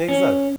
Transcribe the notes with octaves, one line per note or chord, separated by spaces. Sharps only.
C#4